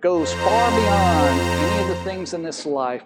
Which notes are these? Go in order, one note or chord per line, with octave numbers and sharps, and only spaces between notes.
F2 C5 A#5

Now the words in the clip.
goes far beyond any of the things in this life